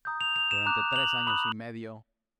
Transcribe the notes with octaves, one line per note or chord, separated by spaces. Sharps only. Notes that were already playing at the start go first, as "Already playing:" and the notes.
A#5 D#6 G6
F7
F7
E7
A#5 D6 F#6
F7
F#7
B5 D#6 F#6 F#7